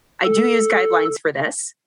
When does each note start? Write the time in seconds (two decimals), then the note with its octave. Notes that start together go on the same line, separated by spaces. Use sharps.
0.25 A4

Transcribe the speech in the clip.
I do use guidelines for this.